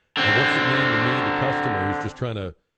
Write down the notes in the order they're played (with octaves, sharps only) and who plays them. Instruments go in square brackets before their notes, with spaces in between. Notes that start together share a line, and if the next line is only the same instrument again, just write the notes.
[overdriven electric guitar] D3 C4